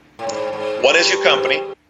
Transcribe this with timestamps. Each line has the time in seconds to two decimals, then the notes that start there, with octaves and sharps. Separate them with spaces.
0.19 A2
0.27 G#2
0.53 G#2
0.80 G2
1.27 G2
1.32 G#2